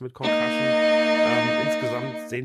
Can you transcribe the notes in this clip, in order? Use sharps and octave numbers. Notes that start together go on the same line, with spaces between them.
A#3 D#4 D#5